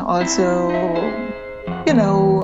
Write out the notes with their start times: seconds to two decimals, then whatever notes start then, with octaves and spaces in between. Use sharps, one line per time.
0.21 C4 E4
0.70 D#4 E5
0.96 G#4 C5
1.67 F2 F#5
1.88 E3 A#3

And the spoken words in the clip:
also, you know,